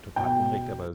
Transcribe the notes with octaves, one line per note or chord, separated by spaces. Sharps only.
B2 G5